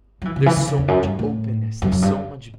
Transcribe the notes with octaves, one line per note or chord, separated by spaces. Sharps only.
F#3
E3
C#3
E3
D3
C#3
E2
F#2
G2
A2
F#2
F#2
G2